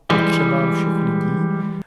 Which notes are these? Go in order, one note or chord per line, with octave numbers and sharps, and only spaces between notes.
E3 G3 G#3